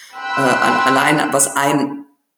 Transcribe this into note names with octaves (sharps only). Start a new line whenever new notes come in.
G5 B5 C6 E6 F#6